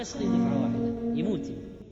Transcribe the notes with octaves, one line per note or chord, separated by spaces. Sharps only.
A#2 F#3 A#3 C#4
C#4
C#4
A#3
A#3
A#3
C#4